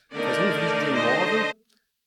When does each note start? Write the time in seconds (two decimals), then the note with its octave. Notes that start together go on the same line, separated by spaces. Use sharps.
0.12 D3 A3 D#4 A#4 D5
0.95 C5 D#5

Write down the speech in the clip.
fazer um vídeo de um imóvel,